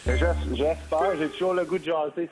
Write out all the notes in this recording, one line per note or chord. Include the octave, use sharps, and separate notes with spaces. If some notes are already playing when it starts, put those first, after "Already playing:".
D2 C7
G4 G#4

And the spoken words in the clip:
J'es- J'espère. J'ai toujours le goût de jaser.